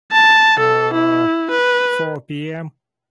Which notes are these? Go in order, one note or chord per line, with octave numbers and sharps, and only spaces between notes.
A5
A4
E4
B4